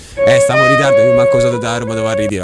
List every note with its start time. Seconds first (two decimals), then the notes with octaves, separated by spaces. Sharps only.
0.18 C#5
0.53 D#5
0.87 C#5
1.54 B4
1.87 C#5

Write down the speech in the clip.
Eh, stiamo in ritardo, io manco so da Roma dove va a ritiro.